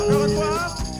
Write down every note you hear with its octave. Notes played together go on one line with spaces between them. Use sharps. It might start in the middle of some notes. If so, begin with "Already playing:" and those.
Already playing: C2 G#4
C3 E3 G#3
C#2